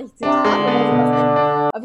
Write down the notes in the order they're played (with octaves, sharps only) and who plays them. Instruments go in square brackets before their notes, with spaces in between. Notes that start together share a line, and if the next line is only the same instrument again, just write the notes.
[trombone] C3 [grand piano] D4
[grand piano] G#3
[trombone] D3
[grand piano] B3
B2
D4
D4